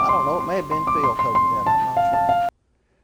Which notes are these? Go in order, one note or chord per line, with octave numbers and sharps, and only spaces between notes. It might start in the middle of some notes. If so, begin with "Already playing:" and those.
Already playing: D6
C6
C6
C6
D6
C6
C6
C6
A5
F5
A5
F5